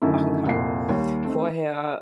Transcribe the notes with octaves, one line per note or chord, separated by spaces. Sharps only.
F#2 D3 D#3 F#3 A3 E4
C2 F2 A#2 A#4 F#5 C7
D#2 G3 C#5
A3 C4 D#4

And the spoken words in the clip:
machen kann. Vorher